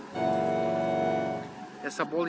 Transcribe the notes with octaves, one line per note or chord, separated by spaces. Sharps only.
F#2 A#2 C#3 E3 F#5